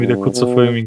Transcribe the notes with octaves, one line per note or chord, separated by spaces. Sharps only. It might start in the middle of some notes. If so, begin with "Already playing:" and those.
Already playing: G2
B2